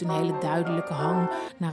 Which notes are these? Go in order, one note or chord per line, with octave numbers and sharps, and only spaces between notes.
F#3 D#4
C5 A5
G4 D5 D#5 F5
D#4 F#4 A4 D#5
A5 C6
E4 G5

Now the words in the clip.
een hele duidelijke hang naar